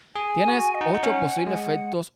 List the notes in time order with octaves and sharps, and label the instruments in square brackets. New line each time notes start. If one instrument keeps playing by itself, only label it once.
[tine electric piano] G#4 [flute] G#5
[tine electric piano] F#4
[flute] D#5
[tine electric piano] D#4 [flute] F#5
[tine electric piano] D#4
C#4
[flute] G#5
[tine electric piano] G#3 [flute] F#5